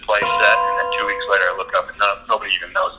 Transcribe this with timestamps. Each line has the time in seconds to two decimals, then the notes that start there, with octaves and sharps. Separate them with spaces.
0.22 B4 F5 C6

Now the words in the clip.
play set, and then two weeks later, I look up and no, nobody even knows